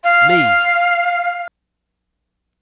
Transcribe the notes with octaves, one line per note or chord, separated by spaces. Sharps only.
F5